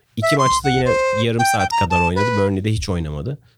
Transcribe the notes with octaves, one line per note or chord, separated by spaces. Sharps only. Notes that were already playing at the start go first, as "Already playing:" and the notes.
E5
C6
F#5
C5
G5
G5
A#5
A5
B4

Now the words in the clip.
İki maçta yine yarım saat kadar oynadı. Burnley'de hiç oynamadı.